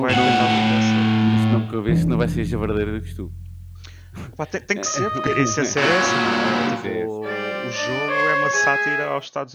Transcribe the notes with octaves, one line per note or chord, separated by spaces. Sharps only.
A2 F#5
F1 E3 F#3 D4
D#5
A#2 F#3
G3 C5 D5
D4 D5 D#5
C5 C#5 C6
G#4 E5 G#5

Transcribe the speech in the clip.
vai afetar não- o GTA 6. Mas não me convence que não vai ser a javardeira do costume. Pá, tem, tem que ser, porque a essência é essa, não é? É tipo, essa. o jogo é uma sátira aos Estados